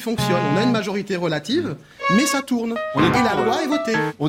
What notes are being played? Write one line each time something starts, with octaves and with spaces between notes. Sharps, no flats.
C3 F#3 G#3 A3
C#5
D#5
D2 G#2 B2 C6
F#5 G5 B5 D6
F#4
E5
D#3 A4 G#6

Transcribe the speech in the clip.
fonctionne. On a une majorité relative, mais ça tourne. On Et la découvre, loi est votée. On